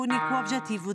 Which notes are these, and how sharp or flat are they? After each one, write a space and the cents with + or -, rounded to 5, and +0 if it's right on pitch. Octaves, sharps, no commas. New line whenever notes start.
D#3 +0 D#4 -25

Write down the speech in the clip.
único objetivo